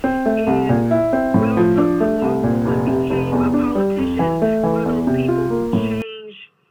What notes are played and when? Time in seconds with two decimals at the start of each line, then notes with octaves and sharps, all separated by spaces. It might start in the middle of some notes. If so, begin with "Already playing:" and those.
0.04 C4
0.26 A3
0.47 C2
0.69 A#2
0.91 E4
1.13 C4
1.34 A2
1.57 F3
1.78 D4
2.00 A3
2.22 C2
2.43 A#2
2.66 F1
2.87 C3
3.10 F1
3.32 E2
3.54 D4
3.75 G3
3.98 F2
4.19 E3
4.42 A3
4.63 E3
4.85 E2
5.07 C3
5.28 F4
5.50 A#3
5.73 A2